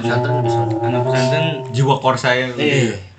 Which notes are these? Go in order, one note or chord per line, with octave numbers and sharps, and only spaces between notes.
A#2
B2
B2
A#2
A2
A#2
B2
C3